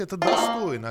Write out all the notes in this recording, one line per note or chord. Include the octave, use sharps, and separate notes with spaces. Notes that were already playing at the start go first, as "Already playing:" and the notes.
F4
C4
D#3
A#3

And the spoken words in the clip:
это достойно,